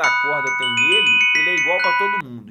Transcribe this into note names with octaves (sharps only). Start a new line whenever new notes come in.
B5 D#6 F#6 C#7
C#7
F#7
D#7
F#7
D#7
C#7
B6
C#7
B5 F#6